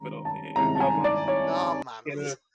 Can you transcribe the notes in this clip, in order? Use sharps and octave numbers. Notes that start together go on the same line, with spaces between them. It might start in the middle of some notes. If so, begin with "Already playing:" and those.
Already playing: C3 D#3 G#3 C#4 A#5
A5
C3 D#3 G#3 C#4 E4 A#5
A5
G#5
D5
C#5